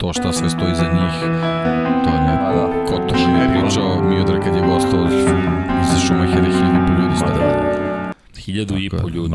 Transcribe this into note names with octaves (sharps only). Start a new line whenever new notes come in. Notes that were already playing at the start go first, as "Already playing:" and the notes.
B3
E3
E4
E3
E3
E3
E4
B3
C4
C4
E4
A4
A4
F#3
C4
E4
G2
D3
G3
G3
G3
C4
C4
G3
F#2
F#2
C4
F#2
F#3
F#2
C4
F#2
B2
A3
D4
D4
D4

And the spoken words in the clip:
to šta sve stoji za njih, to je ne, Ma da, Kotor nam je pričao, Miodra kad je gostao iza Šumahera hiljadu i po ljudi Ma stane. da, da. Hiljadu i po ljudi.